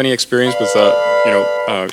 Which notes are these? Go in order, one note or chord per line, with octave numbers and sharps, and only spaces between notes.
A4 B4 D5 F5 B5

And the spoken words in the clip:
any experience with uh, you know, uh,